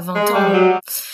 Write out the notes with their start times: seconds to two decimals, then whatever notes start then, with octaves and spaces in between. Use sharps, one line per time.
0.15 G#3
0.34 G3
0.53 F#3